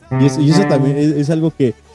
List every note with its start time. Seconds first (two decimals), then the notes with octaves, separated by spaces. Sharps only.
0.12 C3
0.51 D3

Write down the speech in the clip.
Y, eso- y eso también es, es algo que